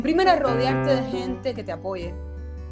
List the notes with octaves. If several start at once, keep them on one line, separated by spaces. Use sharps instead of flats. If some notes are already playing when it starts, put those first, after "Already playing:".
C#4
C3
C3
C4
F#3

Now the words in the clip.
primera, rodearte de gente que te apoye,